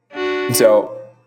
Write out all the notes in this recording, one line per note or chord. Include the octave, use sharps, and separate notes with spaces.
D4 F#4